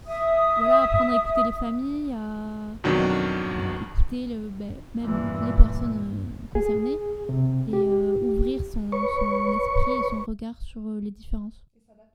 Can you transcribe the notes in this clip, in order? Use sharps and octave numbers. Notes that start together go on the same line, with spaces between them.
E5 D#6
F2 G#2 B2 D#3 F#3 D4
G2 A#2 E3
G#4
C3
G4
B4 C#5 C#6